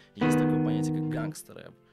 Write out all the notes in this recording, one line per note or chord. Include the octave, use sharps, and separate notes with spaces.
D#3 B3